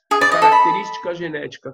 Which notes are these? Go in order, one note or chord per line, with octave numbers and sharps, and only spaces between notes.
G#4
D5
D#5
A4
B5